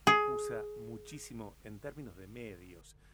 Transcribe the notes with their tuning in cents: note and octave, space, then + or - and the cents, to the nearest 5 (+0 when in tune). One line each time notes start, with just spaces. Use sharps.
G#4 +15